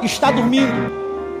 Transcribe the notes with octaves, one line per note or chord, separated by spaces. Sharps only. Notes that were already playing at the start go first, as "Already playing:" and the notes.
F2 D3 A3 B4
B1 B2 G3 A#3 D#5